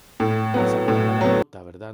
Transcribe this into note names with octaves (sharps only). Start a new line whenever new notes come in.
A2
F#3 B3
A2
F#3 B3